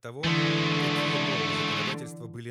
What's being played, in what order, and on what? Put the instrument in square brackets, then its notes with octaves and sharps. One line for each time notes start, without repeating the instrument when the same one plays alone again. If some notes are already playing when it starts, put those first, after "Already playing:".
[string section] D3 [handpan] E3 [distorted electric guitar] G#3 A3